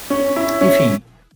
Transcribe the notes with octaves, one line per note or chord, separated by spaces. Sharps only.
C#4
E4
C#4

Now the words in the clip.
Enfim,